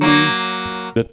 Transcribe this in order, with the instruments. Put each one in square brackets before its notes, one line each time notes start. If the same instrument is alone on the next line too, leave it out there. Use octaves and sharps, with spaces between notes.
[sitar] F#3 A#3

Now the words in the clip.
me that